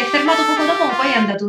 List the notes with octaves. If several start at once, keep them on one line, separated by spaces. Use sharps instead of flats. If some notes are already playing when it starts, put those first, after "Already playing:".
Already playing: G4
A4
G4
F4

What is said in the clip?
è fermato poco dopo ma poi è andato